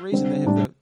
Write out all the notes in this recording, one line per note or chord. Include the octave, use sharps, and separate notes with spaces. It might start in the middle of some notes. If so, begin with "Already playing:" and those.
D3 G3 C4
A2 G3 D4